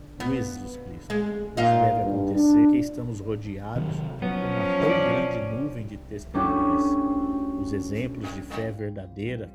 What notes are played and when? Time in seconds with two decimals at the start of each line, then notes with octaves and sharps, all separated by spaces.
0.20 B3
1.10 G#3
1.57 A#2 D#4 F4
2.03 G2
2.35 D4
3.76 C3 D#3 F#3
4.22 F3 F#3 B3 C#4
4.90 D5
6.34 G3 A3 C#4 D4 E4 F#4